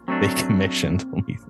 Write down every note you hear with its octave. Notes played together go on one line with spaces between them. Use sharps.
F#3 A3 C4 D4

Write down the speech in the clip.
they commissioned. Let me